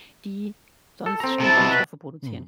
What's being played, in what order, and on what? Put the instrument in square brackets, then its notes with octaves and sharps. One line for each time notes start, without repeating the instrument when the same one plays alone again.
[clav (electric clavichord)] A4
C4 A#5
[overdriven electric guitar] C3 E4 [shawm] A5
[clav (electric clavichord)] B2
[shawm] B4